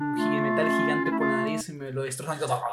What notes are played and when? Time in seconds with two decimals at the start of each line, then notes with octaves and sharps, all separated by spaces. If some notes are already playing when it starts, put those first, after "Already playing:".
Already playing: D4
0.13 A3 F4
0.58 C#4 F4
1.03 A3 F4
1.10 E4
1.19 F4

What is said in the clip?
gi- metal gigante por la nariz y me lo destrozan.